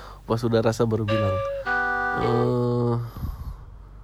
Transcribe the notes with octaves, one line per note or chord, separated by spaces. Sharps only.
C#5 D6
B3 G4 F#6
A4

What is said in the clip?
pas udah rasa baru bilang? Uh,